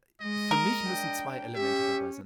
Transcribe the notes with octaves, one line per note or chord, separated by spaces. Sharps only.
G#3 D#5
A#4
D4 G5
C#4 G4 E5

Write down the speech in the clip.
für mich müssen zwei Elemente dabei sein.